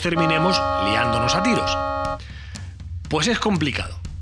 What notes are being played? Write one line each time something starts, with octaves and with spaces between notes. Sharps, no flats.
C#4 D#5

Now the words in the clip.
terminemos liándonos a tiros? Pues es complicado,